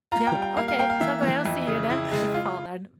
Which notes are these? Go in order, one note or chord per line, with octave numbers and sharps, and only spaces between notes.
F4 A#5
G5
G3
G5
A#3 F5
F5
A#3 G5
F5
E3 E5
E3
F2
C#3
E4
G#3
F4